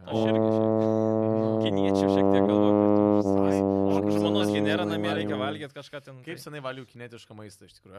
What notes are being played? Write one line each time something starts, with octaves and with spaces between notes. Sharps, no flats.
A2
G2
G#2
G2
G#2
G#2